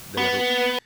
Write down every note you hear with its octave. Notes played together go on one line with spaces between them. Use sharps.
B3